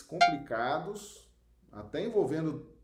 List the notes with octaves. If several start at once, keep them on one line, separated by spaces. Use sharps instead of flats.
F5 G5 F6 C#7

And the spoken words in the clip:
complicados, até envolvendo